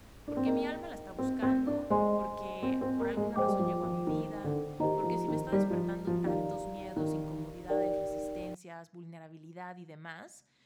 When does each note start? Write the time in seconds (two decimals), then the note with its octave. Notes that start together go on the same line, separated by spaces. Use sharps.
0.28 D4
0.37 C4
0.45 A#3 D#4 G#4 D#5 G5
1.19 C4
1.42 C4
1.67 D4
1.90 G#3 C5 D#5 G#5 C6
2.63 C4
2.81 C4
2.99 A#3
3.17 G#3
3.36 G#3 C5 G5 D6
3.47 G3
3.59 F3
3.83 F3
4.07 D#3
4.44 D3
4.80 D#3 G4 C5 D#5 A#5
5.04 F3
5.28 D#3
5.52 G3
5.70 F3
6.07 F3
6.25 D#3 G4 D5 F5 A#5
6.96 D#3
7.69 D#4 G4 A#4 D5 G5